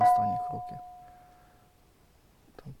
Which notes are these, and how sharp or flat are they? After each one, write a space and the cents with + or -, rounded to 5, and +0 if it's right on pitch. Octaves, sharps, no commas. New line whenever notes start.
F#5 -45 B5 +25